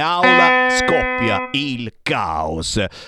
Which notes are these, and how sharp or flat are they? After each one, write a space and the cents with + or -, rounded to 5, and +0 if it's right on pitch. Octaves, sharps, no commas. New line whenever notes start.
B3 +45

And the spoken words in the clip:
aula scoppia il caos.